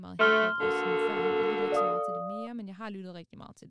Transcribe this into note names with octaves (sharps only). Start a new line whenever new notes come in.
D2 A3 C6 F6 G7
D3 A#3 F#4 A4
D5 F5 D#6